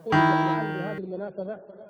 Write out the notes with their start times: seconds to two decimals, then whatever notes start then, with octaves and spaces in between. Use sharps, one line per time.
0.12 D#3 E4